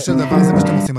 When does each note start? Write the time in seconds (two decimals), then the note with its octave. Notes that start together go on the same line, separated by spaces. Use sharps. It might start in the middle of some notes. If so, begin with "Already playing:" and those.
0.08 C3
0.31 D#3 F#3
0.53 G2